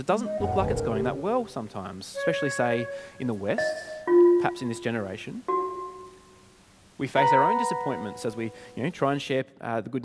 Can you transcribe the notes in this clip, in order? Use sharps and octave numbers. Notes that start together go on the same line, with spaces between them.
G#3
D#5
F#2 A2 F#5
D1 G#1 D#2 B4
C#3 A#4
G4
C#5
D#5
F4
F#4
B4 F#5 A#5 B5